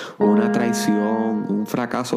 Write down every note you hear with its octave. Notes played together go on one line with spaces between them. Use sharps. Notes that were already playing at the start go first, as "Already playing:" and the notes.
G#3 A#3 A#5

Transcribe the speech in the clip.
una traición, un fracaso